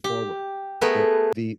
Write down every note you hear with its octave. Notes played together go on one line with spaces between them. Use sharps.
G4
A3 B3 G#4 A#4 B4